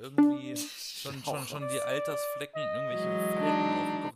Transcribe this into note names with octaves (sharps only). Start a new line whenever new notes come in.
D4
D5
D#5
E3 F#3 G#3
D4 D#4